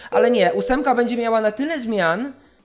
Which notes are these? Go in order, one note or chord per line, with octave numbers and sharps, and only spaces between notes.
B4 D5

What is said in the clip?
Ale nie, ósemka będzie miała na tyle zmian,